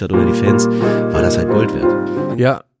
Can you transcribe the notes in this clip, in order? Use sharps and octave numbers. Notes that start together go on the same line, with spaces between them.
A#2 G3 A#3 F4
A#2 G3 A#3 F4
A#2 G3 A#3 D#4 G#4
A#2 G3 A#3 D#4 G#4
G#2 G3 C4 F4
G#2 G3 C4 F4
D3 G3 C4 G4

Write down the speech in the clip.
hat oder die Fans, war das halt Gold wert. Ja,